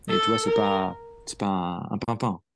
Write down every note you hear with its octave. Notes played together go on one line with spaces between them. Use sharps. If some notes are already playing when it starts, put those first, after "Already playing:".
A4
A#4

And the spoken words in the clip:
Et tu vois, c'est pas c'est pas un, un pimpin,